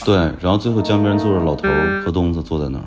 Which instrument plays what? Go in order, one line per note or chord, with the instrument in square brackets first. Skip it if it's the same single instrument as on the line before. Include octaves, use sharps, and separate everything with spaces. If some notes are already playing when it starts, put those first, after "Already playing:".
[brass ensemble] A3 A#3 D#4
[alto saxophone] G3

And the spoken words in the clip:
对，然后最后江边坐着老头和东子坐在那儿。